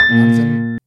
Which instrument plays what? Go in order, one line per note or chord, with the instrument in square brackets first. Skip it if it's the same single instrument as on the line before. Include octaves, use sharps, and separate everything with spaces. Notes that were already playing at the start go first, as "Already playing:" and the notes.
Already playing: [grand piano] A6
[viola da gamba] A#2